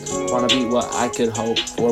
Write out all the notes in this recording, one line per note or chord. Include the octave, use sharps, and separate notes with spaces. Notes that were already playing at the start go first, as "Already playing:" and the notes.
C#4 F#4 C#6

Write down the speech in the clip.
Wanna be what I could hope for.